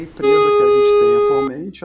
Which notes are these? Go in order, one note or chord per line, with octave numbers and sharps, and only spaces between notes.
G#4